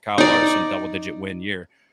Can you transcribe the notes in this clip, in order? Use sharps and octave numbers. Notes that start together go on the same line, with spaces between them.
D#4 D5